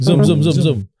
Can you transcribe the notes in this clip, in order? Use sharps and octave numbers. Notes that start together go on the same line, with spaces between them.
G3
C#3
G#3
G#2